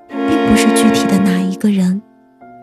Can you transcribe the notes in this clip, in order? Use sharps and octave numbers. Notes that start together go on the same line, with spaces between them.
A3 C#4 F4 A#4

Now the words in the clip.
并不是具体的哪一个人，